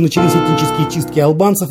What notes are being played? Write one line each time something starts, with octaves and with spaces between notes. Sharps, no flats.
B1 D#3 F4 A4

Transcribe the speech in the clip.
начались этнические чистки албанцев